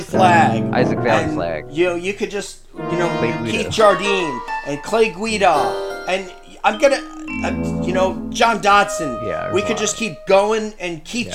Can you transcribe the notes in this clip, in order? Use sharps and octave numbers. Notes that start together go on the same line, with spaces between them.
A2 C3 G3 A3 D#4 G5
D3 E3 F3 G#3 A#3 C4
B2 F4 F#4
D#3 E3 A3 A#3 D#4 F4
D#4 D#5 G#5
C#5
A#4 D6
B5
A5
A5
D4 D#4 F4 G4 B4 C5
F5
D#4
E2 A3 C4
D#5